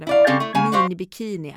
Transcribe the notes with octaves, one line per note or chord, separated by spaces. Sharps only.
E4 D5 F5
C#3 G3 C4 G4 A4 F5
A3 E4
C#3 A#3 G#5
G3 F#4 G4 C5 F5